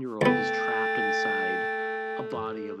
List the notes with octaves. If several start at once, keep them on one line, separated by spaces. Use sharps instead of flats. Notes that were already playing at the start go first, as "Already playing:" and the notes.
C#2 A3 B3 G5 A6